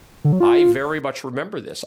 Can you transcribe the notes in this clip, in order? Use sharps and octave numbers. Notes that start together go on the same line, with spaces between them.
D3
F#3
F4